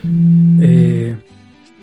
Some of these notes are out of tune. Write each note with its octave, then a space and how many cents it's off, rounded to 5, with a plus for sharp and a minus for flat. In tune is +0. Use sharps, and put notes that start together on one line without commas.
E3 +40